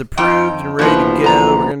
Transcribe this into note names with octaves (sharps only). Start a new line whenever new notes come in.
F2 D#4 D#5 G5
A#1 B2 E3 F3
A#1 B4 A#5